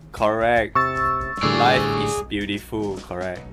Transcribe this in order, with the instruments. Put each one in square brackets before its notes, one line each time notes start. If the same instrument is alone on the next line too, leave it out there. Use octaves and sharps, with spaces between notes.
[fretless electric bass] C3 [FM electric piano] C#6 E6 A6
[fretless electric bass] A2 D3 G3 [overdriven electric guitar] G#4 D5